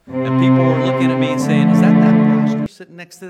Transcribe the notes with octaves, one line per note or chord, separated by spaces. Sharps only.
C3 C4
D3 F3 A3